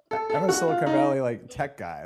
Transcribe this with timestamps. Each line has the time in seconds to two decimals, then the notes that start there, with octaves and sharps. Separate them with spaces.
0.11 A4
0.30 A4
0.49 F#4
0.68 F4
0.86 D#4